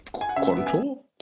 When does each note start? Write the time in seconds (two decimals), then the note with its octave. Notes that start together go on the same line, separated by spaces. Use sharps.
0.21 G#5
0.29 F#5
0.36 C#3 E5
0.55 B3
0.66 G#5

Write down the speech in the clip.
Konto?